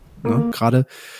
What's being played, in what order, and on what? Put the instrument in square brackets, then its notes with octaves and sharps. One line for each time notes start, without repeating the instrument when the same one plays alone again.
[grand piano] A#3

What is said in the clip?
Ne? Gerade